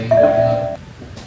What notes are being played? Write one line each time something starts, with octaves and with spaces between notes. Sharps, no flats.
E5
D5
C#4